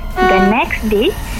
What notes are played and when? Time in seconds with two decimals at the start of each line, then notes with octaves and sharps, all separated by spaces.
0.17 F#4